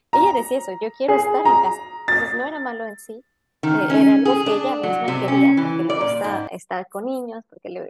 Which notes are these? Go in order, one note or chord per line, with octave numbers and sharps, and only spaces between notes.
A#5
G#4
A#5
A6
D#3
C#4
G#4
D4
F#3
C3
C#4
E3
D5
A#2
G#2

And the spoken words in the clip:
Ella decía eso, yo quiero estar en casa. Entonces no era malo en sí, eh, era algo que ella misma quería porque le gusta estar con niños, porque le,